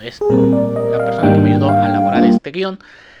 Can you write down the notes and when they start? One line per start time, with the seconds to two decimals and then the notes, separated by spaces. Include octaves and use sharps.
0.21 G#4
0.30 A#2 G3 C4 A#4
0.53 D5
0.76 D#5
0.99 F5
1.18 F5
1.23 G#2 D#3 G3 A#3 D4 G5
1.69 F5
2.15 G3 A#3 F4